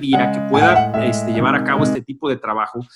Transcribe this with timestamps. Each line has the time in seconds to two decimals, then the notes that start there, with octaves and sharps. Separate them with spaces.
0.13 C#3 G#3 F#5
0.54 A2 G#3 G#5
0.61 F#5
0.68 E5
0.76 F#5
0.94 A2 G#3 E5
1.34 C3 D#3 G#3
1.74 C3 D#3 G#3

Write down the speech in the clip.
día, que pueda este, llevar a cabo este tipo de trabajo,